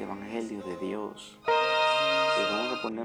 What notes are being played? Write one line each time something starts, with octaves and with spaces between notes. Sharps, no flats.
A#4 C5 D#5 A#5 D#6 F6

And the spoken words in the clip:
Evangelio de Dios? Pues vamos a poner